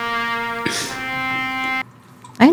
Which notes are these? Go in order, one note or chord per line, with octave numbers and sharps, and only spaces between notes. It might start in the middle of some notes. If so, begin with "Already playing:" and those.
Already playing: A#3
C4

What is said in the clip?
Aí